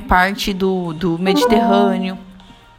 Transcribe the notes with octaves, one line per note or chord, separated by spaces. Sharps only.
G4
D4
B4
A#3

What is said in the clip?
Parte do, do Mediterrâneo,